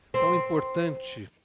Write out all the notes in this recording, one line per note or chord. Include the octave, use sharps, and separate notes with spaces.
C4